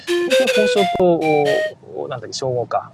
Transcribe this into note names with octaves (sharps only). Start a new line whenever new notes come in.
F4
C5
C5
B4
F5
G5
D#5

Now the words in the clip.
本当に報奨となんだっけ称号か。